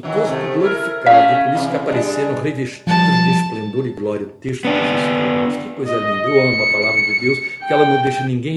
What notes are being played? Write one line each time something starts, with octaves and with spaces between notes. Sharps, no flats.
D#3 E3 F#3
A2 C3 A3
E4 A#4
G3 A3 C#4 F5
C3 E3
G3 G#3 D4
F3 G3 A5
B3 D4
D#5
C#7
G5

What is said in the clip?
corpo glorificado e por isso que apareceram revestidos de esplendor e glória. O texto diz isso para nós. Que coisa linda. Eu amo a palavra de Deus, porque ela não deixa ninguém